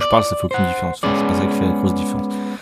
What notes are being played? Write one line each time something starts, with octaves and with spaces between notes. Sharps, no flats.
D5
C5 F#5
G#3 B3 C#4 G#4 D5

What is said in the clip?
Je parle, ça fait aucune différence. Enfin, c'est pas ça qui fait la grosse différence.